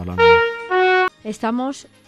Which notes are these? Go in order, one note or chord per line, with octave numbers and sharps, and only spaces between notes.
A#4
F#4